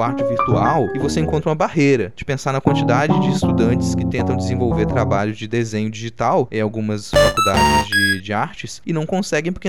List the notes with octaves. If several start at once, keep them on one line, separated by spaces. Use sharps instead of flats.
C#4
C#5
D6
B1
G#6
G4
D#2
E2
A#2 D#3 C#4
D3 F#3 G3
E2 A2 F3 C4
F#2
C#2 E3
F#2 C3
G1 D5
E6
D2 A#5
G#6